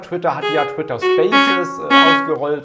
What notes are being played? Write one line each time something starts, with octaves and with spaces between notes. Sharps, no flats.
G#4
F#4
C#4
C#4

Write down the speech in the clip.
Twitter hat ja Twitter Spaces äh, ausgerollt